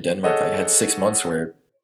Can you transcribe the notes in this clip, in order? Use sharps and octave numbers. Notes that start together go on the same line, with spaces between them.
G#4 A4 C#5 D#5 F#5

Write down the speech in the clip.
Denmark, I had six months where